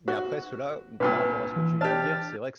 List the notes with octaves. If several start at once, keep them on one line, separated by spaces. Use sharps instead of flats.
F#4
C2 G2 A#2 B4
E3
D4 G4 A5 F6 A6